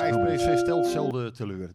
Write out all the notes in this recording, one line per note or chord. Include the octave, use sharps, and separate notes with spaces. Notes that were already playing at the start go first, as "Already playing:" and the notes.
Already playing: F4 D5 F5
F4 D5 F5
G3 C4 G4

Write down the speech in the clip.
Ajax, PSV stelt zelden teleur.